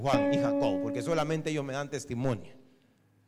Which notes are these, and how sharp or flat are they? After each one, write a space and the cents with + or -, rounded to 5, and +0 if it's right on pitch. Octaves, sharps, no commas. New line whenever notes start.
C#4 +30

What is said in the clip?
Juan y Jacob, porque solamente ellos me dan testimonio.